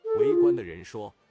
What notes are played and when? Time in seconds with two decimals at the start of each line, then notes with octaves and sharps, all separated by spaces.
0.05 A4
0.19 G#4
0.32 F4